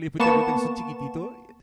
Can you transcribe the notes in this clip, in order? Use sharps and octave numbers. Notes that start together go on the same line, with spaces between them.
A#3 B3 A5 C#6 E7